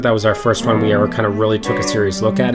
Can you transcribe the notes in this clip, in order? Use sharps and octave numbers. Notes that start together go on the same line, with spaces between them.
G#4
B2 F3 A#3
A3
D3 G3 D4 F#4 B4 C#5
G3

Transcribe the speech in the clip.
That was our first one we ever kind of really took a serious look at